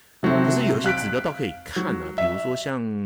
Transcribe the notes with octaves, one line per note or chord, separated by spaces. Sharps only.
C3 F#3 A3 C4
F5 F#6 B6 D7
F#3
E5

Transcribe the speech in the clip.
可是有一些指标倒可以看啊，比如说像